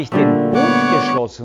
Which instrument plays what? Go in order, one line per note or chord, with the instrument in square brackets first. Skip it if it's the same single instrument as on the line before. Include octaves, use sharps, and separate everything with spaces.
[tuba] A#2 [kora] D3 G3 A3
[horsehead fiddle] B3 C#5 [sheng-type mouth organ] F#5 D6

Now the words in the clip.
ich den Bund geschlossen